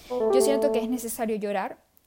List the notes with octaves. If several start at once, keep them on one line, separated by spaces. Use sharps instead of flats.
B3
A3
G4
A3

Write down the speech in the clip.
Yo siento que es necesario llorar,